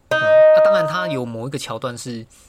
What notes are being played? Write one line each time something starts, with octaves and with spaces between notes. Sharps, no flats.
D#4